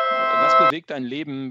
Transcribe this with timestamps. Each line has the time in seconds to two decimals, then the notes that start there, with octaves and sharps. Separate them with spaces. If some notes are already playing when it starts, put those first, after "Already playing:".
Already playing: C5 E5
0.15 C4
0.37 E3